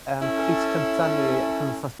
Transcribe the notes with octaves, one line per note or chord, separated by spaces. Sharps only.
C#4 E4 A4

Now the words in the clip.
um, Cris cynta ni penwthnos